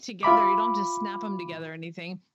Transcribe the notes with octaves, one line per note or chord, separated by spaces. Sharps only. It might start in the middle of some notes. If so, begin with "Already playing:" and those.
F4 E5 B5 D6